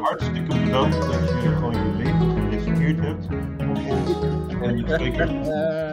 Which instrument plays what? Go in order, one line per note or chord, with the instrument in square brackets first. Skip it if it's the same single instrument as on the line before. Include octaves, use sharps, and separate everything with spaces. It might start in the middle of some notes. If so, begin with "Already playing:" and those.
Already playing: [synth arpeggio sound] D#4
E2 B2 G#3
E2 B2 G#3 D#4
G#3
E2 D#3 F#3 D#4
B4
C#5
E2 D#3 F#3 C#5
B4
G#1 F#2 D#3 F#3
G#1 F#2 D#3 F#3 A4
A1 G#2 E3 G#3 G#4
F#4
A1 G#2 E3 G#3
G#3
G#1 F#2 E3 A3
G#1 F#2 E3
D#2 C#3 G#3
D#2 C#3 G#3 C#4
D#4
D#2 D#3 F#3 F#4
G#4
D#2 D#3 F#3 G#4
A1 G#2 F#3
A1 G#2 F#3
E4
G#1 G#2 D#3 D#4
C#4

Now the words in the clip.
hartstikke bedankt dat je gewoon je leven geriskeerd hebt om ons en de sprekers te